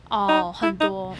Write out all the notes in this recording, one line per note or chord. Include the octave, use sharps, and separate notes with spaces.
D#4
E4
D#4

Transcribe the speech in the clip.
哦，很多。